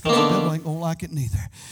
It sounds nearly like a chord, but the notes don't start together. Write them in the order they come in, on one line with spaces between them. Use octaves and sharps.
D#3 A#3 B3 D3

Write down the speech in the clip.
Because the devil ain't going to like it neither.